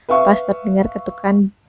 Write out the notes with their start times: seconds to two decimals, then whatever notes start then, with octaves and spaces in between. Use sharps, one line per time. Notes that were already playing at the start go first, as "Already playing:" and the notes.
0.09 B4 E5 F5 C#6